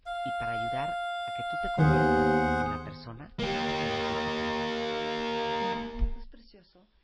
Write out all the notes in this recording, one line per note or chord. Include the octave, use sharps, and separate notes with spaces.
F5
D#2 D#3 B3 G#4 C5 F#5
A#3 G4